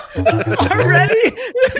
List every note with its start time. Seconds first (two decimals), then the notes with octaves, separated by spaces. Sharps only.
0.17 F#2
0.32 A2
0.46 A2
0.60 F#2
0.73 G#2
0.81 B2
0.88 C#3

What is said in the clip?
Already?